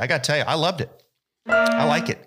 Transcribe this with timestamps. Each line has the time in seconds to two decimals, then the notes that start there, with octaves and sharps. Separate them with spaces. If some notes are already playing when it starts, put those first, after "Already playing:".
1.49 A#3 D5 E5 F6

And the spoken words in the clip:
I got to tell you, I loved it. I like it.